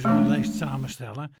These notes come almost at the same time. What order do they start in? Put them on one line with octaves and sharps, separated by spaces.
A3 E3 D4 C#4 G#3